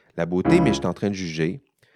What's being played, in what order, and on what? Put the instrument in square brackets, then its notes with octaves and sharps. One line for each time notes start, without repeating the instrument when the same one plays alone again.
[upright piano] C#2 C#3 E3